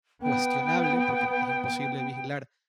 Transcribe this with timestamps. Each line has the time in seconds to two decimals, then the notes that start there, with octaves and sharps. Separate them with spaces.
0.22 B3 G5